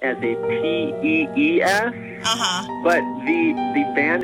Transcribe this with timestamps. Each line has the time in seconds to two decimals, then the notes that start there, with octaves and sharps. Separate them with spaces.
0.04 F#3 G4
0.18 A#2
0.23 A#4
0.33 F#3
0.43 A#2 A#4
0.63 F#3 D#5
0.78 A#2
0.92 F#3 E5
1.07 A#2
1.22 F#3 G#5
1.36 A#2
1.50 F#3
1.66 A#2
1.80 F#3
1.95 A#2
2.10 F#3
2.24 A#2
2.39 G3 A5
2.54 B2
2.68 G3 A#5
2.83 B2
2.97 G3 A#5
3.12 B2
3.27 G3 G#5
3.42 B2
3.57 G3 G5
3.71 B2
3.77 G5
3.86 G3
3.96 B2 G5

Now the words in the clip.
as a T E E S. Uh huh. but the the band